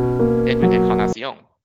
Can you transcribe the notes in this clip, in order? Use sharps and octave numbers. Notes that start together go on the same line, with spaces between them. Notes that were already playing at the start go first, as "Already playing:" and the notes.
Already playing: B2 C#4
A#3
F#3